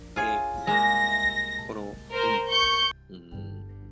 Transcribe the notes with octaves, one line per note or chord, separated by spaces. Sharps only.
F4 G#4 C#5
G#3 A#3 A#6
A#4 C5
C#6 G6